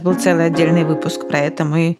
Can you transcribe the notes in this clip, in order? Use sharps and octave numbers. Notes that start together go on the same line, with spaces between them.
A#3 C#4 D4
C#4 D#4 F4 G#4 C5 C#5